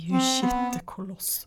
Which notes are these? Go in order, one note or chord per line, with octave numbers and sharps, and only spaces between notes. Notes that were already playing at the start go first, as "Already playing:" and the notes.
C4
B3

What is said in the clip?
är ju en jättekoloss.